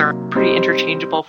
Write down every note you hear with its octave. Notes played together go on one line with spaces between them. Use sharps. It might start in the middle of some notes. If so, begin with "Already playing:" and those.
Already playing: C3 F#3 A#3 D#4
G3 C4 D#4 G4 C5